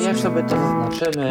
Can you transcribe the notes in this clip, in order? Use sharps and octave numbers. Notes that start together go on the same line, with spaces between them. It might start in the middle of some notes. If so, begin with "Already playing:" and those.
Already playing: A3
B2
E3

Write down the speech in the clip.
Jak sobie to zaznaczymy,